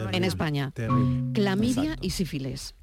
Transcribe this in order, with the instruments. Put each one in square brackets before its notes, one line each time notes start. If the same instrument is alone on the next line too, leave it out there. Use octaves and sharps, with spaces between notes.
[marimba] C3 B3 C#6